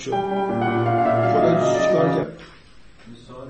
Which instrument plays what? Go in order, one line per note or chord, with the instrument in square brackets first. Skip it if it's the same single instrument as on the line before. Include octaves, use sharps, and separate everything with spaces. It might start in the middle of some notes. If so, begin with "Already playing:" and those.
[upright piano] G3 G5
G3
G5
A#2
F#5
A#2
A#2 F5
F5
A#2 E5
F#3 F5
D#5
F#3 E5
C#3 D#5
D5
F#3 D#5
C#3 F5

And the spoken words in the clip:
شده خدا چیکار کرد؟